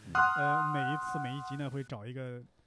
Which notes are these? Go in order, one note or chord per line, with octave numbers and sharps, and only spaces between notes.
F#5 C6 D#6 F6 F#6